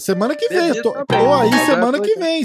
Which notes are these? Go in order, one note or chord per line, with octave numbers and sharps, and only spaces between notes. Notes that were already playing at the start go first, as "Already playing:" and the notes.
D5
B1 F#4 G5 A#5
D#4 C#5 G#5 A5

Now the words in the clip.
Semana que vem. Tô, também, tô aí semana que vem.